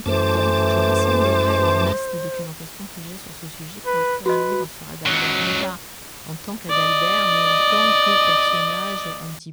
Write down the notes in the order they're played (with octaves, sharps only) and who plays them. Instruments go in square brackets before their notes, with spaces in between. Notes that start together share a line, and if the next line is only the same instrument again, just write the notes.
[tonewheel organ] F#2 A5 D6 [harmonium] E3 A3 [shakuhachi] C5
[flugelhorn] B4
[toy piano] F#4 D#5 [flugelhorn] B4
[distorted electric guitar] C#2 F#3
[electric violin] D5 D#5